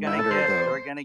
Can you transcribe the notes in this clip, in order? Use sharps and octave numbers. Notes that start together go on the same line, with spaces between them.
E4
A4
C5